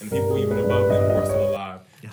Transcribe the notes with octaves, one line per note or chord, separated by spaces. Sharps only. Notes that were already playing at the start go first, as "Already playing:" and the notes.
G2 A#4
G#4
G#3
B4
G2
B4
G2 D#5
D#5
G2
C#5